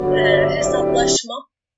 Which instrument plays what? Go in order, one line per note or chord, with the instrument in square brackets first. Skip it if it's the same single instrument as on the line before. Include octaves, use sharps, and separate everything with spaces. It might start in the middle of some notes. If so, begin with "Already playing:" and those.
Already playing: [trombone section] G2 D3 F#3 B3 F#4 [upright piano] D5
[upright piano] E5
D5
E5
[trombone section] D3 F#3 C4 E4 G4 [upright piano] D5